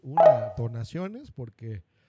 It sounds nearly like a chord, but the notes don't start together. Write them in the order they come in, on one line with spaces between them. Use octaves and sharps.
G#5 E5 F#5 D#5